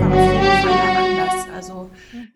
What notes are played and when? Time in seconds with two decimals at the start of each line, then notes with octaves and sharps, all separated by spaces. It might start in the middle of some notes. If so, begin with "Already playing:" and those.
Already playing: G1 G2 F#3
0.11 F#4
0.40 G4
0.69 F#4